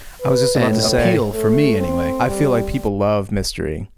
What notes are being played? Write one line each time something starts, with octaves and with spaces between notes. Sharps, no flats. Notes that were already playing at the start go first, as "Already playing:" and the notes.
B4
A2
A3
C4
G3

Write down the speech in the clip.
I was just about and to say appeal for me, anyway. I feel like people love mystery.